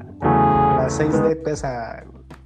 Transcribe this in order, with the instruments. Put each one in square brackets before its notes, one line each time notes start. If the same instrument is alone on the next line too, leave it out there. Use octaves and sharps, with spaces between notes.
[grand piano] E2 C#3 F#3 A3 [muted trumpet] G#4
[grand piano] D#3 G#3 B3